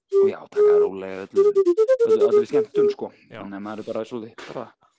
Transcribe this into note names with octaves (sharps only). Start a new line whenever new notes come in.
G4
G#4
G4
G#4
G4
F4
A4
C5
A#4
A4
G#4
G#4
A4
G#4